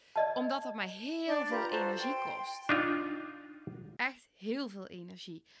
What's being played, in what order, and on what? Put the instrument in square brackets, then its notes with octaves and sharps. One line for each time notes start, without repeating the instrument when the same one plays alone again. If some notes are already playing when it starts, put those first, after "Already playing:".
[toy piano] D5 D#5 A5
[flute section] D4 D5 F#5
F4 G4 B4 A#5
F4 F#4 A4 C5
G5 C6
[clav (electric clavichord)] D4 D#4 F4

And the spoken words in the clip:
Omdat dat mij heel veel energie kost. Echt heel veel energie.